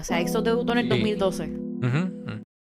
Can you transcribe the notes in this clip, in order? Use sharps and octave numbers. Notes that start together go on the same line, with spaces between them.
F3 G#3 B3 F4 B4